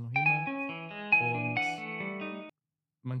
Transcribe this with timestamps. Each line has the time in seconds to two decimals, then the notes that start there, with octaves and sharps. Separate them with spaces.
0.16 G5
0.25 E3 G#5
0.47 C#4
0.69 E3
0.91 G#3
1.12 E3 G#5
1.35 D4
1.56 E3 F#5
1.78 A3
2.00 G3
2.21 D#4